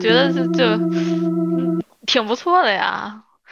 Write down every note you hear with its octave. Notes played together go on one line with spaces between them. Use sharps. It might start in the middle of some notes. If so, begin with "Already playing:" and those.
F3 E4